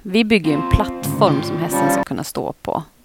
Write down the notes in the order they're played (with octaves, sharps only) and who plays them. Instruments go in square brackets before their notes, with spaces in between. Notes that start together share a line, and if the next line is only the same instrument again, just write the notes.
[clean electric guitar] C4 F4 C5
D2 G#2 C#3
F4 D5 G5
[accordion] F3 G3 [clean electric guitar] C#4 G4 C#5